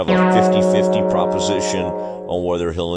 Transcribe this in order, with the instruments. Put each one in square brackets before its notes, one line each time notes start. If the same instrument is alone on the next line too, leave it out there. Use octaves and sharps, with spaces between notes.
[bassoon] G#2 [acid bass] F#3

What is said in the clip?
of a 50-50 proposition on whether he'll